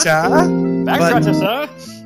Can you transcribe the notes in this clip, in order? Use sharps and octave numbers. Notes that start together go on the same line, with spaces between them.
F3 C4 G4 A#4
D#3 A#3 D#4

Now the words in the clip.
scratcher. back But- scratcher, sir.